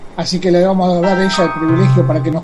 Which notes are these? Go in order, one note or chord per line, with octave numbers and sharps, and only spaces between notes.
E5 G5 A#5
C#6 D#6
C3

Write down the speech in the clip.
así que le vamos a dar a ella el privilegio para que nos